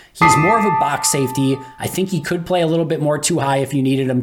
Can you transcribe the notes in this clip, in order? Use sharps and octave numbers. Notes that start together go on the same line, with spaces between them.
A5 D6 D#6 B6 C7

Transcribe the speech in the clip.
He's more of a box safety. I think he could play a little bit more too high if you needed him